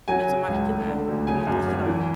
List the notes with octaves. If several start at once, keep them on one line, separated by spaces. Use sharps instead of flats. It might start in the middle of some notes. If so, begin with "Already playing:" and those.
F#3 G#5
C#3
C#2
A3
D3
D2
C#3 G#5
F#2
G#1
E3